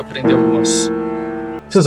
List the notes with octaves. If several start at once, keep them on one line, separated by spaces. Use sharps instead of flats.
A2 F3 A#3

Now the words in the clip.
aprender algumas. Vocês